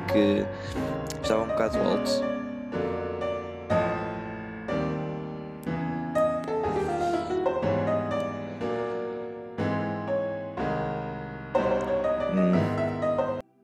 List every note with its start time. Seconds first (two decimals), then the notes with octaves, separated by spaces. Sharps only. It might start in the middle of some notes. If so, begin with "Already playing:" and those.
Already playing: G1 F#2 C#3 F3
0.09 C#5
0.75 C#2 C3 D#3 G#3 C#4
1.24 D5
1.49 D#5
1.73 B2 G#3 C#4 D#5
1.90 D5
2.06 C#5
2.22 D5
2.72 F2 D3 F#3 A#3 D4
3.21 D5
3.70 A1 A2 F3 D#5
4.68 D#2 D#3 G3 C4 D5
5.66 E2 C#3 E3
6.15 D#5
6.48 A4
6.63 E1 D#2 D#3 G3 G#4
6.76 G4
6.88 F4
7.00 F4
7.13 E4
7.30 F#4
7.46 C5
7.62 G#2 E3 G3 B3 C#5
7.87 D#5
8.11 D5
8.60 A#2 F#3 A#3 D4
9.58 G#2 E3 G#3 C4
10.08 C#5
10.57 C2 C3 D#3 G#3
11.54 C2 B2 G3 B3 D#4 C5
11.71 C5
11.87 C#5
12.04 D#5
12.20 D5
12.37 D#5
12.53 G#2 D#3 G#3 B3 E4 E5
12.78 E5
13.02 D#5
13.18 C5